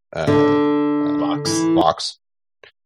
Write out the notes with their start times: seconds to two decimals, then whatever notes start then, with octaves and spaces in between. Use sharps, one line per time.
0.27 D3
1.45 E3